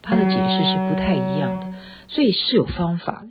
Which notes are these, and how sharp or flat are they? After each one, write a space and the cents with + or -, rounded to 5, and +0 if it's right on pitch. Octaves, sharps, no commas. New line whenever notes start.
F#3 +30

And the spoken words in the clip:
它的解释是不太一样的，所以是有方法。